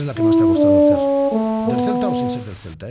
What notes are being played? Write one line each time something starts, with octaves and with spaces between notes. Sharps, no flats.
E4
D4
C#4
A3
B3